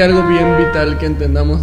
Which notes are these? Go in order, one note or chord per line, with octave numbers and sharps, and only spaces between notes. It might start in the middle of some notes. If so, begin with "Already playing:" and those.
F4
A#4